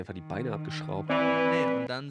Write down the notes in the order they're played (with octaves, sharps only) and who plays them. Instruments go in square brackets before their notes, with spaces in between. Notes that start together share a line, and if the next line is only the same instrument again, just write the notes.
[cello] D#3
[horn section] E3 [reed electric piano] C4 D5 [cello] B4